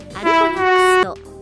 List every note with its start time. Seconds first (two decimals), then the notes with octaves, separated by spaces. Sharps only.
0.25 E4
0.57 F#4